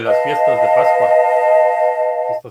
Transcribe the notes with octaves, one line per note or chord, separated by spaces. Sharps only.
B4 D#5 F5 A5